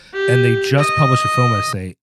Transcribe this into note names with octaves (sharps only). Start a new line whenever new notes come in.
G4
D#5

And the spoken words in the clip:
and they just published a film essay.